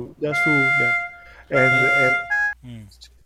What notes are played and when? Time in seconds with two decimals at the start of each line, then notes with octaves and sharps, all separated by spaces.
0.33 F5
1.55 F5
2.31 G#5